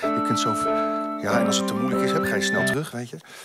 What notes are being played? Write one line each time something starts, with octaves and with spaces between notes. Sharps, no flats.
A3 D4 A4 E5 E6
A3 D4 A4 E5
G3 C4 G4 D5 D6
E6
C6
D6
G3 C4 G4 D5 E6
E6
A6
A6
C3 G3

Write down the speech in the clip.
Je kunt zo... Ja, en als het te moeilijk is, heb, ga je snel terug, weet je.